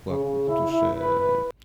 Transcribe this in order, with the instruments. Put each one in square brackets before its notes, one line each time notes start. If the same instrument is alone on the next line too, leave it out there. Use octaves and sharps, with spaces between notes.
[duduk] C#3
C#3
E4
E4
B4
B4